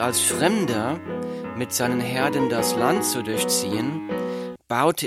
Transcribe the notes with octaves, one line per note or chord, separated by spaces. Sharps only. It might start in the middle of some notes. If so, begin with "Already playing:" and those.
Already playing: F#2
F4
F3 G#3 B3 F4
F#4
F4
F#2 D#4
F3 G#3 B3
F#2
F3 G#3 B3
G#2 B4
B4
A#4
F#3 B3 G#4
F#4
G#2 G#4
F#3 B3
G#2
F#3 B3